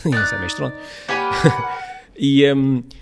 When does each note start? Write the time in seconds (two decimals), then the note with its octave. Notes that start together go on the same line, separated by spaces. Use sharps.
0.12 D#4 D5 F#6
1.08 A#3 G4 B4 C#5 F#5 G#5